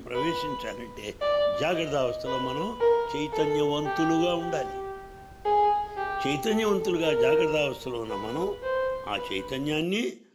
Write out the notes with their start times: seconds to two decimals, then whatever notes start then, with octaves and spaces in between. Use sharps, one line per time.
0.15 B4
1.21 D5
1.74 D#5
2.27 B4
2.80 A#4
3.33 A4
3.86 G4
4.39 G4
5.45 G#4
5.97 G4
6.51 A4
7.03 A#4
8.09 B4
8.63 C5
9.16 B4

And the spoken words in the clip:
ప్రవేశించాలంటే జాగ్రత్త అవస్థలో మనం చైతన్యవంతులుగా ఉండాలి. చైతన్యవంతులుగా జాగ్రత్త అవస్థలో ఉన్న మనం ఆ చైతన్యాన్ని